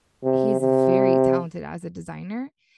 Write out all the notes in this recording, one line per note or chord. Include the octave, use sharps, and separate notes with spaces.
C3
C3